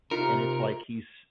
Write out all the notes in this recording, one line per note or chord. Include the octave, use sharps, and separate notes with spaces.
C3 D#4 F4 A#4 C#7